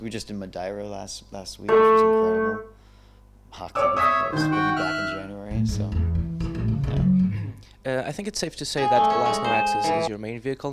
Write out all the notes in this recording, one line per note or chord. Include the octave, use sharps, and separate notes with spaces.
A3
C#5 D6 E6
C#5 E5 D#6 E6 B6
D#3 C5 G6
F#4 F#5 G5
E5 F6 F#6
A2
G#2
E2
E3
E3
A1
C#3
C#3
F#3
G#2
G#4
A3
C#4
G#3
C5
E3